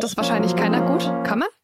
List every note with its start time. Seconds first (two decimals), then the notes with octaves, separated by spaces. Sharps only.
0.20 F3 A#3 C#4
0.39 F#3 A#3
0.58 G#3 C4
0.71 D#4
0.76 A#3 C#4
1.04 A#3 C#4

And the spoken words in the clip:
das wahrscheinlich keiner gut. Kann man?